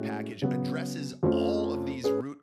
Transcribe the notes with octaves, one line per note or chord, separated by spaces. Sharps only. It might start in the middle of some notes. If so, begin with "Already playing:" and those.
Already playing: A2 G#3 C#4 F#4
C#3 F#3 B3
F2 F3 A3 C#4 F4
C#4 G#4 B4